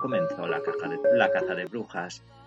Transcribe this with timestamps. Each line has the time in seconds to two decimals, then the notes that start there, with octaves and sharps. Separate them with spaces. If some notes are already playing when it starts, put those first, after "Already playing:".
Already playing: D6
0.12 C#5
0.31 D4
0.49 G#4
0.67 G#4
0.86 D4
1.04 C#5
1.22 C#5
1.41 F#4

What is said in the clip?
comenzó la, caza de brujas,